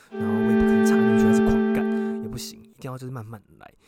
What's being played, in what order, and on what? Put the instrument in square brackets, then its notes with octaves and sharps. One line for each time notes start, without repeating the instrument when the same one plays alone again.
[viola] A3 G4